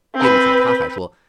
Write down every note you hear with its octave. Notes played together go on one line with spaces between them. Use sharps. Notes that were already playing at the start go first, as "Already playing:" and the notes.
C4 B4